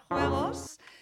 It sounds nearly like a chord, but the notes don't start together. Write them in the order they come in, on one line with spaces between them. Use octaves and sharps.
F3 F2 C#3